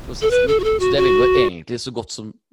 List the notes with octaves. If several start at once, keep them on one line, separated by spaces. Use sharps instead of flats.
A4
B4
A4
F#4
A4
F#4
F#4